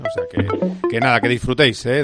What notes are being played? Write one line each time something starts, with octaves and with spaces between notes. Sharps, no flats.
E5
B4
G2
A4
F#3
F4
F5
C#4